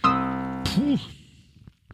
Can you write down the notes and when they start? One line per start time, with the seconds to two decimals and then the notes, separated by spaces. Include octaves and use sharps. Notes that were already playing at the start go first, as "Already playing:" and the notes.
0.04 C2 C6 D#6 E6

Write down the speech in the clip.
Puh.